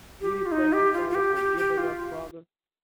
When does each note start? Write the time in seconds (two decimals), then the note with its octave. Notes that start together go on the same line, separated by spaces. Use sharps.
0.21 G4
0.46 F4
0.52 D#4
0.73 G4
0.93 F4
1.10 F4
1.15 G4
1.36 G4
1.57 G4
1.78 F4